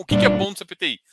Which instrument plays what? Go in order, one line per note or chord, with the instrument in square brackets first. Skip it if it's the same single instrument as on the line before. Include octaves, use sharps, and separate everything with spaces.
[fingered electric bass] A#2 G3 A#3 [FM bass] D4